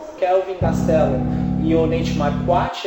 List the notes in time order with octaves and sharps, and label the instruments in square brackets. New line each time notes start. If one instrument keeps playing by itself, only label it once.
[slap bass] D1 B1